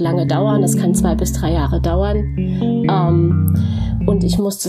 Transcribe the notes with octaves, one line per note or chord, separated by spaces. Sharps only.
C#3
C#3
A3
F#3
C2
C3
C#2
C#2
C#2
C#3
F#3
A#3
D#3
F#2
F#2
A2
A#1
F3